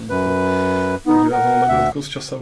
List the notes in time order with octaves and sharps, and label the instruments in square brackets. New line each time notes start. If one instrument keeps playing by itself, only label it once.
[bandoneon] F#2 B4
[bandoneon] B3 [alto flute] D#4
[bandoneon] A#4 [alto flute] F#5
[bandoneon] D2 E5